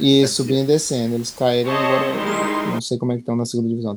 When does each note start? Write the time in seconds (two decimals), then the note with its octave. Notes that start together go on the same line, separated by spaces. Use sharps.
1.65 C4 C5 C#5 D#5 E5 A5
2.10 D#3 G3 G#3 D#4 E4 C6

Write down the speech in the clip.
Isso, subindo e descendo. Eles caíram e agora não sei como é que estão na segunda divisão.